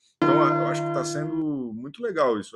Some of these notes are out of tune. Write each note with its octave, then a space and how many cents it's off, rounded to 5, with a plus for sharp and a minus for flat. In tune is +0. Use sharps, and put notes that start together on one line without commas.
D#3 -40 F4 -45 A#4 +0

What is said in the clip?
Então, eu acho que está sendo muito legal isso.